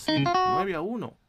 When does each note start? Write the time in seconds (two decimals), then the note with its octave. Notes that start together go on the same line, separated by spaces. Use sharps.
0.08 D#4
0.17 C#3
0.26 F4
0.34 F#4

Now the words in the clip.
City 9 a 1